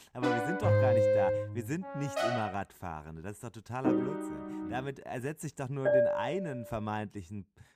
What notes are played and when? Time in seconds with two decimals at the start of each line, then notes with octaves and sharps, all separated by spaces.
0.22 D4 B4 F#5
0.63 G#2 C5
1.82 C#4
2.16 D#5 E5 F#5
3.84 G3 D#4 F#4 G4
5.85 D5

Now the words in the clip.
Aber wir sind doch gar nicht da. Wir sind nicht immer Radfahrende. Das ist doch totaler Blödsinn. Damit ersetze ich doch nur den einen vermeintlichen,